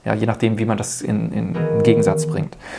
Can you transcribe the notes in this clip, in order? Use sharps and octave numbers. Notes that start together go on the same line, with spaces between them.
D#3 E3 B3 F#4 G#4 A#4